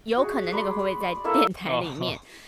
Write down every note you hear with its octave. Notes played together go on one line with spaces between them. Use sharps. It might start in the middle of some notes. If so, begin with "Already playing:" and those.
F#4 G#4
D5 B5 C6
D5
A#3 E4 A4 E5